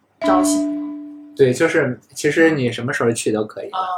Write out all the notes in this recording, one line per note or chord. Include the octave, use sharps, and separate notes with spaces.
D4 E5